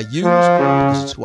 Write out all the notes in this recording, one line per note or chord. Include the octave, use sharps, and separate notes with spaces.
F3
C#3